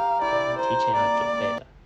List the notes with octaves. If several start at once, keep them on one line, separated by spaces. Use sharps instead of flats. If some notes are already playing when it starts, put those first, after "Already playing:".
Already playing: G4 A#4 F5
E4 D5
A#4 C5
A#3 D5
A#3